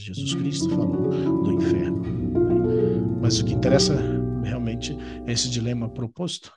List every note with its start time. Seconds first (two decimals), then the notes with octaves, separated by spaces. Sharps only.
0.17 C#3
0.31 F3
0.46 F3
0.60 F#2 E4
0.71 D4
0.75 F3
0.82 C#4
0.89 F#2 F#4
1.04 C#3 G#4
1.19 C#3
1.26 E4
1.33 F3
1.48 F#2 F4
1.57 E4
1.62 F#2 F4
1.77 F3
1.92 A2
2.06 B1
2.20 B1
2.35 B1 F4
2.49 F#3 F4
2.64 B1 A4
2.79 F#3 G#4
2.93 A2
3.08 A2
3.22 A2
3.37 B1
3.52 B1
3.66 F#3 G4
3.80 B1
3.95 B1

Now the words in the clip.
Jesus Cristo falou do inferno. Né? Mas o que interessa realmente é esse dilema proposto.